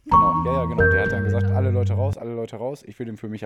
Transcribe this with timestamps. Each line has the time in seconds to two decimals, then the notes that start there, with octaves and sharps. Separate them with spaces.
0.11 E2 A#5 C#6
0.78 F2 A#4 G6
1.06 G2